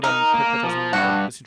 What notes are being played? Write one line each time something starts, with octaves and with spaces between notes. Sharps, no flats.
D#4 A#4
A#3
F3
G2 F#4